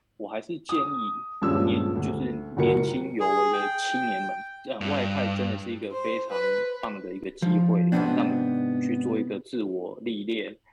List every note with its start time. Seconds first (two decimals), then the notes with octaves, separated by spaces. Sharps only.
0.69 D#6
1.41 D#1 G2 F3 G#3 C#4 E6
1.96 D2
2.57 F#1 C#2 F#4 A#4 C#7
3.20 G#4
3.53 G5
4.81 G2
5.92 C5
6.30 B4
7.42 F3
7.92 G#2 C3 F#3 B3 C4 D4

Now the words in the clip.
我还是建议。年就是年轻有为的青年们，呃，外派真的是一个非常棒的一个机会，让你去做一个自我历练、